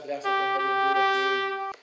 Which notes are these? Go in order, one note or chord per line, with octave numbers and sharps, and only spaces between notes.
G4
G4
G4